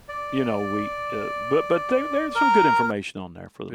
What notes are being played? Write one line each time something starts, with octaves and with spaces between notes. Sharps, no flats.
D5
A#4